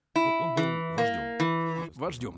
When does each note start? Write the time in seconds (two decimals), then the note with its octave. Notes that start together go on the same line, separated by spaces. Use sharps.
0.16 E4
0.57 E3
0.98 A#3
1.40 E3